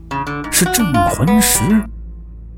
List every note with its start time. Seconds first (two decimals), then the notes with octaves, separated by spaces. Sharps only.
0.11 C#3
0.27 D3
0.44 G#2
0.66 F#4
0.79 D4
0.94 F4
1.07 A2
1.27 B3
1.55 G3
1.70 A2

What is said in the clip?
是镇魂石？